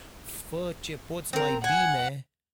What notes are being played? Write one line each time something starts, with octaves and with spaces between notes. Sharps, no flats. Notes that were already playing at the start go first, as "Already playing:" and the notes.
C4 A#4
F#5 G#5